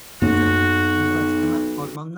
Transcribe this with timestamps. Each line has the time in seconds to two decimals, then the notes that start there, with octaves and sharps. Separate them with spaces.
0.22 B1 F#2 A#3 F#4